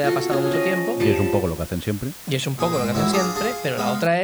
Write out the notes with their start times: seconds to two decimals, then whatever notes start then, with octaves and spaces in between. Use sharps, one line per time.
0.04 F4 F#4 A4
0.31 C#4 G#4
0.51 F3 D#5
1.00 F3 G3 A5
2.58 A#2 G#4
2.73 G#2 C5 G5
2.94 C#2 A2 E3 F#3 E4
3.12 D4 F4 G#4 D5 A#5
3.35 F4 G#4 F5 A5
3.77 G#3 B3 F5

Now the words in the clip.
haya pasado mucho tiempo. Y es un poco lo que hacen siempre. Y es un poco lo que hacen siempre, pero la otra